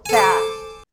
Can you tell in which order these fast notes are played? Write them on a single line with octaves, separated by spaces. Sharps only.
G#5 A4 C5 D6